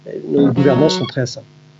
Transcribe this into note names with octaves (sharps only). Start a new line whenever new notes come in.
F3 G#3 B3
F3 F#3
D#3 A3
C#6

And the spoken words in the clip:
nos gouvernants sont prêts à ça.